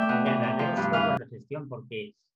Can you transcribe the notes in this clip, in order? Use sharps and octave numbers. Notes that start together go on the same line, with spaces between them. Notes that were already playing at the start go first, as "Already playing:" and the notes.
Already playing: A3 D5 E5 G5 A5
B2
E3
C3
F3
G2
E3 F5